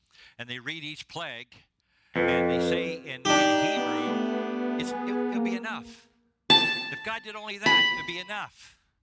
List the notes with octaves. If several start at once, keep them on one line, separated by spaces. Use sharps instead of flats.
F2 B4
D4 D#4 G4
B3
A3
G#4
A#3
A5
B5